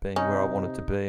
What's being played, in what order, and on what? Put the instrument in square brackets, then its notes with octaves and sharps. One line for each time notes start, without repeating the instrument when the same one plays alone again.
[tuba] C3 [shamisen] C#4 [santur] D#4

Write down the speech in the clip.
being where I wanted to be